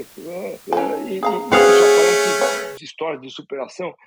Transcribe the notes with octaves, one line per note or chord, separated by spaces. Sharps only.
C#4 A4
G#4 F5 A#5
A3 C4 C#4 F#4 G#4 B4 F5 F#5
B4 C#5